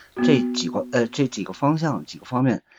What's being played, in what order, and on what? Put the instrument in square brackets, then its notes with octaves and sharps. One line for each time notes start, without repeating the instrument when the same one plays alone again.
[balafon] B3 F#4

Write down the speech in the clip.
这几个呃这几个方向几个方面，